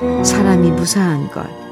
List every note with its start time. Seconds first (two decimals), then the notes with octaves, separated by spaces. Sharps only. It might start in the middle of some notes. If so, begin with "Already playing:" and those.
Already playing: E2 B3
0.16 B2 F#3
0.43 E2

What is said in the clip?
사람이 무사한 걸